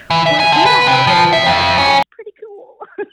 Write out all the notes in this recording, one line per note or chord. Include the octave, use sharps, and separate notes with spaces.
E3
E5
G#5
D3
B4
C3
F3
E5
F2
C#4